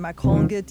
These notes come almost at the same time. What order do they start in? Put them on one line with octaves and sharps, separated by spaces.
C3 E2 F3 D#3